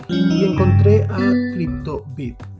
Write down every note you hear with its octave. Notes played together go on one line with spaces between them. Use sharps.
F3 G3 C#4
E3 D#4
G2 C#3
B3 A6
C#2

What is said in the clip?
y encontré a CryptoBit.